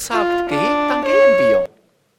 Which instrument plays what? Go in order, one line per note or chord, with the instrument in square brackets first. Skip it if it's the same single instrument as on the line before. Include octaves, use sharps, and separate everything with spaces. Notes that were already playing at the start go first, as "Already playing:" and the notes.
[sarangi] F4
D4
C#5